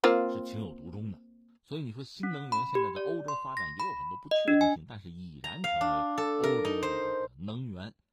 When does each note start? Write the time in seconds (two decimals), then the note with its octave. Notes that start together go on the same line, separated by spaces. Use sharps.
0.04 A#3 C4 F4
2.23 C#4
2.52 B5
2.75 G4
2.96 D5
3.28 C6
3.57 A#6
3.80 B5
4.31 D#5
4.48 D4
4.61 G#5
5.44 A#5
5.64 F5
5.81 D4
6.18 A4
6.44 A#4
6.65 D#4
6.83 C5